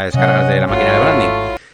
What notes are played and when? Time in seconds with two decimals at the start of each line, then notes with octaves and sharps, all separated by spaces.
0.14 C3 F#3 C#4 D#5 F#5
0.69 G#1 F#3 A3 E4 F4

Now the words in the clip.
de descargas de la máquina de branding.